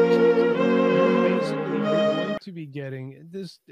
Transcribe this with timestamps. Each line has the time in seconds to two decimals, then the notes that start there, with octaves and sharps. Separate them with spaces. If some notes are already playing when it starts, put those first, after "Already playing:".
Already playing: F3 A#3 C#4 A#4
0.58 F#3 A#3 C#4 C5
1.43 D#3 G#3 C#4
1.85 D#5